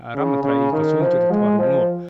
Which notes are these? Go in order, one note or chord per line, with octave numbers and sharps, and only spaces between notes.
C#3
C#3
D#3
F3
G#3
F3